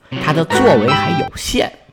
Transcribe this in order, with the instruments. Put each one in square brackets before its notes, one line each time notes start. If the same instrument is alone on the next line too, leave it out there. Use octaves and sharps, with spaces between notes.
[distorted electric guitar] C3 F#3
[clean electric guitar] G#2 [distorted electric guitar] A3 [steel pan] F#4 B4 A#5
[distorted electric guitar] G4 [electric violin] G5 [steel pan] B5 E6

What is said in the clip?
他的作为还有限。